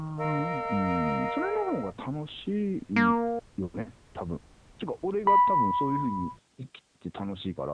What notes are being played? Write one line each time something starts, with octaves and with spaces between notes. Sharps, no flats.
A#4 D#5 F5 E6
A#3
B5